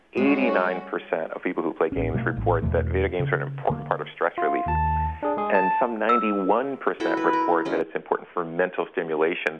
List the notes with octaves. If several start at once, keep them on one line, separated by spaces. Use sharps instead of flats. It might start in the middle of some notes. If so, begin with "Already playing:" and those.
G3 G#3 C#4 F#4
A1 C#4
B2 G3 A3 A#3
A1
E2 B2 E3 A3
C#3
D3 A#3
F4
D#2 A5
D4 G#4
G#3 G#4
A5
E6
E4 F#4 A4 G5
B4
A#4
G#3 C#4 F4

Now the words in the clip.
89% of people who play games report that video games are an important part of stress relief and some 91% report that it's important for mental stimulation.